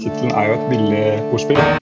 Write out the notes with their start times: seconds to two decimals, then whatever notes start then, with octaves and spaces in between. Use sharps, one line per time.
0.03 D3 A3 A4
1.55 A#1 E2 D#3